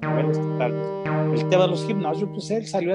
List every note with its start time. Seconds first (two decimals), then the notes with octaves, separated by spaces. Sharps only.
0.02 D#3 G3
1.05 D#3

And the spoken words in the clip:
nivel estatal, el tema de los gimnasios, pues él salió